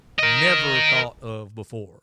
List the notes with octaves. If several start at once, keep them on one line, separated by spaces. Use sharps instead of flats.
A#4 D#5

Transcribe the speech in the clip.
never thought of before.